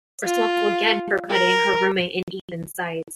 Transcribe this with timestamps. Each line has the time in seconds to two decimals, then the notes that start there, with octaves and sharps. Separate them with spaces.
0.24 F4
1.30 A#4